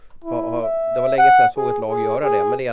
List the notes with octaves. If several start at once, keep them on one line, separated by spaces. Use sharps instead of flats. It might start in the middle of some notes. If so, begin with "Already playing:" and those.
E4
E5
F#5
G#4
G#4
G#4